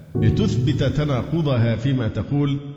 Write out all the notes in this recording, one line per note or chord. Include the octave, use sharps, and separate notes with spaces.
D#2 A2 D#3 A3 C#4 F#4
C3
A2